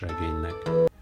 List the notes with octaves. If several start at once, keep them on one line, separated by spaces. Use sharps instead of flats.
A4
D5
E2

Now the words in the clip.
regénynek.